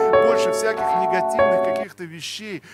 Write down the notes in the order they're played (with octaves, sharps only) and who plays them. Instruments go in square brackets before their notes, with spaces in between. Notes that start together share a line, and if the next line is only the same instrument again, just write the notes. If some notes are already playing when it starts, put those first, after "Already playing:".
Already playing: [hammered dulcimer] C#3 A3 F#4 [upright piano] A4
[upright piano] C#5
[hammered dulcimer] F#2 F#3 A3 F#4
[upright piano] C#5